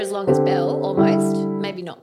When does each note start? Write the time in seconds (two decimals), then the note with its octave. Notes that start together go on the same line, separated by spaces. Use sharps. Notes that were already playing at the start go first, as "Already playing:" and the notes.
Already playing: G4 C5
0.27 D3 C4 G4 C5
0.97 D3 G3 E4